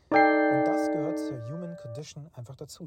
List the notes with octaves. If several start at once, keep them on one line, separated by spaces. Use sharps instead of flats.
D#4 A4 D5 G5 C7